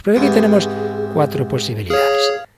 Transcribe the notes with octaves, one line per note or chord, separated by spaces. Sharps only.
E2 G#2 C3 G#4
G#4 C#5 F5